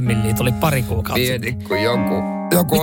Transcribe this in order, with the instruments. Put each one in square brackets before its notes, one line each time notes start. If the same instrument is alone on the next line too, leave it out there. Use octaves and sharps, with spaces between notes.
[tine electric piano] B1 F2 [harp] G#3 F5
[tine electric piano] D#5 A#5 C7
[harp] G3 C#4 D4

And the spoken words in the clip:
milliä tuli pari kuukautta Pieni kuin joku joku Mitäs